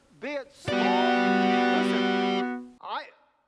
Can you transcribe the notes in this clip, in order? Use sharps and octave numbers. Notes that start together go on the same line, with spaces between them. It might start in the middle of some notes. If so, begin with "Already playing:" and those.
B3 F#4 G4 D5